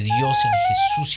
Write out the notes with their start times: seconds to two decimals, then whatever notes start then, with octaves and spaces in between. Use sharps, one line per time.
0.10 G#5
0.19 A5
0.25 G#5
0.53 F5
0.64 F#5
0.77 G5
0.89 G#5